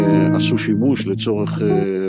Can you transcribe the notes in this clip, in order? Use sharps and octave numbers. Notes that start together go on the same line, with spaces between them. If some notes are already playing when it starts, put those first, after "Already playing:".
Already playing: E3 D#4
A2
E3
E3
A2
A2
A2
E3
E3
F#4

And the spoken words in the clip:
עשו שימוש לצורך